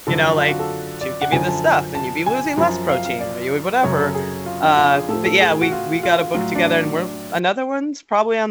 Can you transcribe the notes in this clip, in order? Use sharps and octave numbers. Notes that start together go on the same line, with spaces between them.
F#2 D3 F3 A4
D4
F4
F#4
A4
D5
F#5
F#2 D3 F3 G#5
A5
A5
G#5
F#2 F3
F5
F5
D5
F#2 C#3 F#3 C#5
A4
G#4
F4
D4
F4
G#4
A2 F3 A4
A4
G#4
F#4
F4
F4
A2 F#3 F4
D4